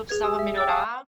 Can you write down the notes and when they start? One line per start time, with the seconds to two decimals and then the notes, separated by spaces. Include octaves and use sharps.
0.09 G#4 B4 G#6
0.23 G4 G#5 D#6 E6
0.39 E5
0.56 G5 D6 E6 A6
0.69 F5 G#5 A5 D#6